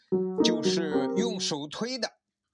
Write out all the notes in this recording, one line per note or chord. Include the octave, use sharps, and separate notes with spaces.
F#3
A#3 D#4 A4
F#3
C4 G4 A#4
F#3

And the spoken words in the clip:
就是用手推的；